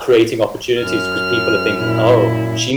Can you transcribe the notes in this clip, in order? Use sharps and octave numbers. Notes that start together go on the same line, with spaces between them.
F#2 F6
A#2 E4